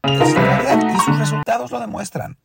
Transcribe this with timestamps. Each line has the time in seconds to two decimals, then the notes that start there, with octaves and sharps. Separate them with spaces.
0.04 C#3 F7
0.20 D#4 F4 A#4
0.36 C#2 C3 G3 B4 F5 B6
0.69 A3 D#4 F#4
0.95 A#5 C#6
1.07 D3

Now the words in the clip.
Esa es la realidad. Y sus resultados lo demuestran.